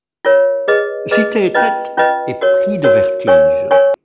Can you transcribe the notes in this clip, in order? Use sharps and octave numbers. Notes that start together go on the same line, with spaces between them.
F4 A#4 C#5
G#4 B4 D#5
G#4 B4 D#5
C#4 F4 B4 D#5
C#4 F4 B4 D#5
F#4 A#4 C#5
F#4 A#4 C#5
A#4 C#5 G#5 C#6
A#4 C#5 G#5 C#6